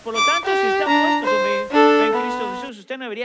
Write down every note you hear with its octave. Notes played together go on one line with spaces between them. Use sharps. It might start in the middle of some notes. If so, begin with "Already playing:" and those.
D6
G4
D4 A#5
C5
D4 A4
B3